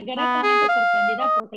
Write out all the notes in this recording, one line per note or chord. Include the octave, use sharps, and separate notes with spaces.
B3
G#4
F5
D#5